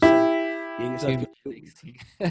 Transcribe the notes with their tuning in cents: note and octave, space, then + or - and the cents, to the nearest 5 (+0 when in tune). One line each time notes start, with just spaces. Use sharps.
E4 +5 G4 +15